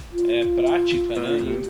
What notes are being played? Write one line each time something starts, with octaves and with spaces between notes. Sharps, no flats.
F4
F4
G4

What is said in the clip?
é, prática, né, Uhum.